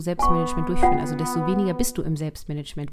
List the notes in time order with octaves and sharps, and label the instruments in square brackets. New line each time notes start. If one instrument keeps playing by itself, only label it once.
[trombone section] B3 [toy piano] G#5 C#6
[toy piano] F4 F#5 G5